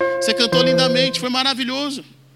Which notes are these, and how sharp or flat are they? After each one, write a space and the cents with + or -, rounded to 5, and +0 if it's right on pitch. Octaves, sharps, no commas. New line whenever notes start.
F4 -10 C5 +40
E3 +20 C5 +0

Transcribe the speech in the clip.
Você cantou lindamente, foi maravilhoso.